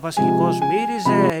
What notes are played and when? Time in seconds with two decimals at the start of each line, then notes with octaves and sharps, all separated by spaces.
0.17 C3 F3 G#3 G#5
0.62 G#5
1.05 C3 F3 G#3 B5